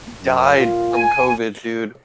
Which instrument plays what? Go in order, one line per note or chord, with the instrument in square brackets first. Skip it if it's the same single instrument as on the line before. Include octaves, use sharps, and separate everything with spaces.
[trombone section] F#2
A#2 F4
[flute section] G#5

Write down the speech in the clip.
died from COVID, dude.